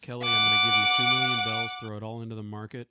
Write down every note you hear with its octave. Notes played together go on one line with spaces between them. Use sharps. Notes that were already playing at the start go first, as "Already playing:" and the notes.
F#5 D6